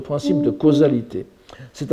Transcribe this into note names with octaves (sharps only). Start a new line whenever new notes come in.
D4
D4